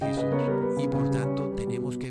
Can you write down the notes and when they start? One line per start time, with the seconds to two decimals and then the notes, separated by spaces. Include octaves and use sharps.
0.01 C#3 D#5 G5
0.17 C#3 B4 D#5
0.31 B3 A#4 C#5
0.47 G3 A#4
0.61 B3 B4
0.77 C#3
0.92 C#3
1.08 G3
1.23 C#4
1.38 G3
1.52 G3
1.67 B2
1.82 B2